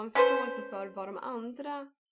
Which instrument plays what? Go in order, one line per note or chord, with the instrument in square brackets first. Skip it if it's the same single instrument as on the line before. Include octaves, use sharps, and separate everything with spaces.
[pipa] C#4 A4 B4 C5